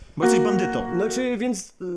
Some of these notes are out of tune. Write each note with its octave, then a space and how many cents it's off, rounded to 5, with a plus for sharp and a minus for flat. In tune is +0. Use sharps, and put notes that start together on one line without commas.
A#3 +0 F#4 +5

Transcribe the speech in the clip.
Bo jesteś bandytą. No czy więc